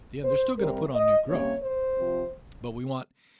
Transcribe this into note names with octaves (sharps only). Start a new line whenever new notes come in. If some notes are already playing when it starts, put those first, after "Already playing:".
C5
C3 G3 C4 A#4
D#5
C3 G3 A#3 C#4 C#5
C5
C3 F3 C4